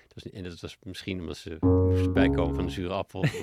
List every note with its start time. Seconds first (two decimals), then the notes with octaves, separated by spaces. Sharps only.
1.63 F#2
2.15 C#2